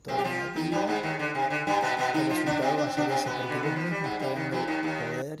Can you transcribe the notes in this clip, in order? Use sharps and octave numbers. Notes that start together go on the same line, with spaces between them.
C3 C4
G4
F3 F4
D#3 D#4
G2 G3
G#2 G#3
D#2 D#3
D3
C3
D3
G2 G3
B2 B3
B2 B3
D#3 D#4
F3 F4
D3 D4
C3 C4
D4
C4
D3 D4
C3 C4
B2 B3
D3
D#3
F3
G3
G#2 G#3
G2 G3
D#2 D#3
F2 F3
D#2 D#3
D#2 D#3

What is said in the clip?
todo negativo, el resultado va a ser ese, porque vos mismo estás dando poder